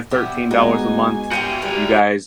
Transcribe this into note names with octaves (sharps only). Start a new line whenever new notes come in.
G3 B3 E4 D6
G#3 B3 D#4 F#4 G#5
G3 A3 F#4 G4 F5 G6 C#7 D#7
G3 E4 A#4 B4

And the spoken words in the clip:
thirteen dollars a month. You guys